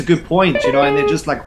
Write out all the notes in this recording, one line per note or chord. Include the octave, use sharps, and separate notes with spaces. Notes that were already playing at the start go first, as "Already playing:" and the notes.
D5
B4
C#5
G#4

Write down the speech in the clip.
a good point you know and they're just like